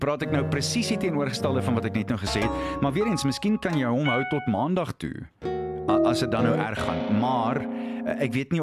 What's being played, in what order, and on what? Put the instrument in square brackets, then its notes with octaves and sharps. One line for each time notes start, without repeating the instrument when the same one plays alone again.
[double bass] F#2 D#3
F#3 G#3
G2 A#3
[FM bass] C#2 [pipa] A3 A#3 F5
[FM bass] C2 [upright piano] F#2 D3 D#3 [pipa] G#4 D5 [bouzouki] C#5
[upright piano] G#5 D#6
[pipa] G#3 D4
[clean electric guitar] F#5
[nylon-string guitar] D#2 A3 F#4
[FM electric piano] E4 D#5
[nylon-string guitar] D#3 G3 B3
[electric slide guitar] A#3 C4 G#4 C5 C#5 D#5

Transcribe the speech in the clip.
praat ek nou presies teenoorgestelde van wat ek net nou gesê het, maar weer eens miskien kan jy hom hou tot maandag toe as dit dan nou erg gaan. Maar eh, ek weet nie